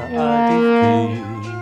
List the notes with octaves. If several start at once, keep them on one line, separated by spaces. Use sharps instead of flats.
A#3